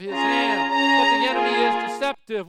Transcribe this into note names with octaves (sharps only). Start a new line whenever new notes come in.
C#4 F4 G#4 A#5
C#4 G#4 A#5
A#3 F4 G#4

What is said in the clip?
His hand. But the enemy is deceptive.